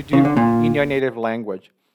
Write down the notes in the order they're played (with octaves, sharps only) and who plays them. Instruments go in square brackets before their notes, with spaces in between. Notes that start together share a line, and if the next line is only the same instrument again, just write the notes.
[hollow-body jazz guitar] C#3
D3
A#2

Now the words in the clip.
do in your native language.